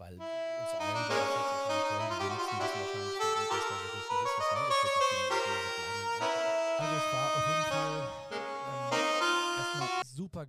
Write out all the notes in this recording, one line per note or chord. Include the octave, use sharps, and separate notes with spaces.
E4
D#4
D4
G#3 A#3 C#4
D#4
D#4
E4
F4
G4
F#4
F4
F#4
D4 E4 G4
A4
A4
F4 G4 A#4
B4
C#5
D#5
D5
C#5
C#5
C5
F4 G4 A#4
B3 C#4 E4
D#4
C#4
G#3 A#3 C#4
A#3 C4 D#4
F4
F#4